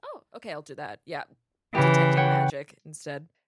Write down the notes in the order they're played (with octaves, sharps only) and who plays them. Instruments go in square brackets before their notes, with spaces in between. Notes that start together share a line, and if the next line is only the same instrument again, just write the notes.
[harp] C#3 G4 [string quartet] E3
[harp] C#5 F#5 G5